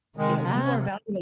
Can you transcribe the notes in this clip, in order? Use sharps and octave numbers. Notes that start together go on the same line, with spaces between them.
C3 D#3 G#3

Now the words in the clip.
You know, Ah. you are valuable.